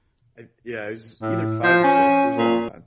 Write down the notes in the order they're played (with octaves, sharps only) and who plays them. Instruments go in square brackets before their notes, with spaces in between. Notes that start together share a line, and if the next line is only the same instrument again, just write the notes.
[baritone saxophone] A2
F3
C#4
A#2